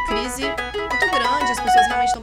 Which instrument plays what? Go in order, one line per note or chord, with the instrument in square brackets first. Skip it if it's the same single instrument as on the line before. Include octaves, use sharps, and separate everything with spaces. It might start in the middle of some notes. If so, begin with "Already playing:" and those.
Already playing: [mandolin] B5
E4 G#4
B3
E4 G#4
B3 G#5
E4 G#4
B3 B5
A#5
F#4
C#6
B3 B5
F#4 B5
B3 G#5
F#5
F#4 G#5
B3 F#5